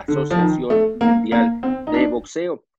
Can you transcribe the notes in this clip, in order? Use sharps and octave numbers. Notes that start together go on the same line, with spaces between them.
D3
F3
D#3
A3
A#3
A#3
C4
D#4
D4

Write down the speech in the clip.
Asociación Mundial de Boxeo.